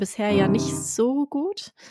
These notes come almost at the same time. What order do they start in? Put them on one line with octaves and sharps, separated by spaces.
F#2 C3 D#3